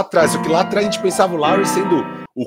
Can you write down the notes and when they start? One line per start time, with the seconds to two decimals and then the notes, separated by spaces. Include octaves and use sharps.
0.18 A2 F3 A#3
0.50 F5
0.80 E5
1.12 G5
1.44 C3 D#3 F#3 B3 G#5
1.64 A5
1.84 A#5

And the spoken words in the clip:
atrás, só que lá atrás a gente pensava o Larry sendo o